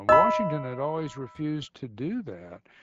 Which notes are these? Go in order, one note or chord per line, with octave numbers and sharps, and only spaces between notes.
D#5 B5 E6